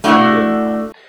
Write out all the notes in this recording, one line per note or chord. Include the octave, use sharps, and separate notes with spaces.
A3 D4 E4 F#4